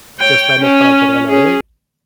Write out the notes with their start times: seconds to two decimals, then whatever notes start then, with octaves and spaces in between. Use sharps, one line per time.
0.19 C#5 G5
0.60 C#4
1.29 C#4 G#4